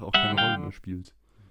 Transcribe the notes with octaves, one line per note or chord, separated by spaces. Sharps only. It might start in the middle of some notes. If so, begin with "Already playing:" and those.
G3 E5 F#5
D3
F5 G5